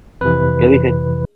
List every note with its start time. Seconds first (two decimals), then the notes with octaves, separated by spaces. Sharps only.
0.21 F2 C3 E3 B4